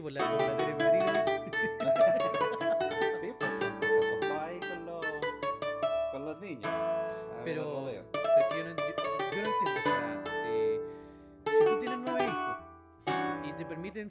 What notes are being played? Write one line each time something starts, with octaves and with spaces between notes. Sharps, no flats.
B2 A3 E4 F#4
G4
F#4
E4
F#4
E4
F#4
G4
A4
E5
E5
D5
C#5
C#5
B4
E4
F#4
A4
G4
A2 G3 C#4 A4
G4
A4
A4
G4
G4
A4
B4
C#5
D5
E5
F#2 E3 A3 E4
D5
E5
C#5
D5
D5
D5
C#5
G4
A4
B4
G4
A4
E2 B2 G3 D4 B4
A4
A4
G4
F#4
F#4
E4
G4
F#4
G2 E3 G3 C#4 F#4